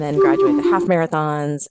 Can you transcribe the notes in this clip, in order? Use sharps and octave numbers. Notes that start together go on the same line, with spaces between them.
G4
E4
G4
D4
F4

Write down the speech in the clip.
then graduated to half marathons.